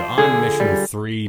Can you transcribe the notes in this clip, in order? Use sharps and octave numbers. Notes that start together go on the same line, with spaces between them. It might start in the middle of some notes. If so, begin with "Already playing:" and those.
Already playing: F3 F4 C5
D3 G#4
G3